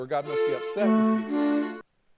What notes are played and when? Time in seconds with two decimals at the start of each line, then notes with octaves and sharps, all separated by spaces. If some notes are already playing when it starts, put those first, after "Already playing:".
0.22 F4 A4
0.79 A3 F#4
1.28 A3 D4 F4 F#4